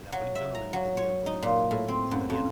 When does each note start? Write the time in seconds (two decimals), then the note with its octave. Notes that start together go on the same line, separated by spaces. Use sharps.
0.12 F#3
0.35 E5
0.55 A#5
0.73 F#3
0.97 C#5
1.26 D#4
1.43 A#2
1.71 A2
1.88 C4
2.11 F#2
2.30 F2